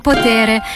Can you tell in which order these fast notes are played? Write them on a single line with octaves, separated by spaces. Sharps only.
F5 G5 C6